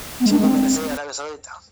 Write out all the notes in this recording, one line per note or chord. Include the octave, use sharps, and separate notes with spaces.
B3
G#3
D4
G#3
C4